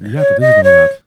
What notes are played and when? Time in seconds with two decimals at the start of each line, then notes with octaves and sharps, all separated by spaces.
0.18 C#5
0.40 D#5
0.64 C#5